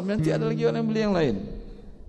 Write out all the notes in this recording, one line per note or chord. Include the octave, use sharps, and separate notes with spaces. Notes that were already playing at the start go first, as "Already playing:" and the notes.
D#3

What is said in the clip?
Nanti ada lagi orang yang beli yang lain.